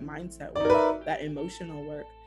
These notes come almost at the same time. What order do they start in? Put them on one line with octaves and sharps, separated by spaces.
D5 D#4 A#4 B4 E5